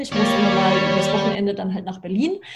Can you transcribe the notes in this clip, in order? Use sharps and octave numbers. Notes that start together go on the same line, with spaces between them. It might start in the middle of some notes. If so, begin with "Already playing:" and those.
D#2 G3 A#3 C#5 D5